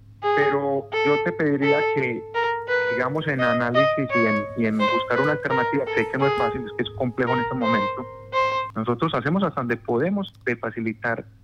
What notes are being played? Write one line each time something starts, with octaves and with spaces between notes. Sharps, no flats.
G#4
A4
A4
A#4
B4
D#5
D#5
C#5
C5
B4
A#4
A4
G#4
A#4
C5
C5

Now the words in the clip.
Pero yo te pediría que sigamos en análisis y en, y en buscar una alternativa. Sé que no es fácil, es que es complejo en este momento. Nosotros hacemos hasta donde podemos de facilitar